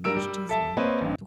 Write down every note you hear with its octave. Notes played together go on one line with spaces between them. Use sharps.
G2 G3 A#4 E6 D7
G3
A4 E5 A5
A#3 C4 B4 C#5 D#5
A1 G2